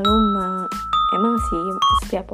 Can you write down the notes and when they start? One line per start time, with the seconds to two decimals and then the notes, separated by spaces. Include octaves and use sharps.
0.05 E6
0.93 D#6
1.82 C#6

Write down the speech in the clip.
lu emang sih setiap